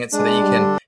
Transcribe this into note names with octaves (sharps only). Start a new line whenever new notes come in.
G#3 D4
G3
D3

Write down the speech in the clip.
it so that you can